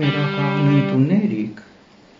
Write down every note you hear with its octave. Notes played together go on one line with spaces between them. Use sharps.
G3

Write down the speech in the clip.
era ca în întuneric,